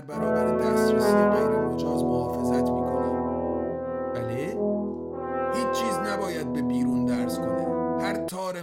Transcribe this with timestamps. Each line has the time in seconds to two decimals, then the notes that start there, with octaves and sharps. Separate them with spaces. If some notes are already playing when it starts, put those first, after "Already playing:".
0.13 E2 B2 A3
0.57 A3
1.01 G#3
1.30 A3
2.78 C4
3.22 C4
3.66 E2 B2
4.54 G#3
5.12 C4
6.30 B3
7.19 F2 E3 C4
7.63 B3